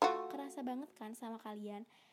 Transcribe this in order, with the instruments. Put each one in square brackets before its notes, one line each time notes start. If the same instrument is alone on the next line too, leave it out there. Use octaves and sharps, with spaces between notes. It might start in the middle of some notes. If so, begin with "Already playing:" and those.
[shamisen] A3 F4 F#4